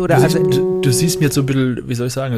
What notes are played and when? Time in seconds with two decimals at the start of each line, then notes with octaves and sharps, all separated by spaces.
0.16 F#3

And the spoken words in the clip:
oder also, siehst, du, du siehst mir jetzt so ein bisschen, wie soll ich sagen,